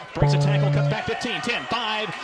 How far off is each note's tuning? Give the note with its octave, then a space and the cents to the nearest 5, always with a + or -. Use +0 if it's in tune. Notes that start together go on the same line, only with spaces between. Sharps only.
D3 -35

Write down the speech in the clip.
Breaks a tackle, cuts back 15, 10, 5.